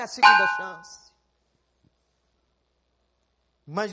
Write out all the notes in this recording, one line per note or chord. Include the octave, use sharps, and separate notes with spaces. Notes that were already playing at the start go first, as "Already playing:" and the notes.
G#5 A5 C6 F#6 G6 F7